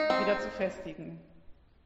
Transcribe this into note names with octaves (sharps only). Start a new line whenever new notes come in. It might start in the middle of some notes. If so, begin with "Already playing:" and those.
Already playing: D#4
C4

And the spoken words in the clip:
wieder zu festigen.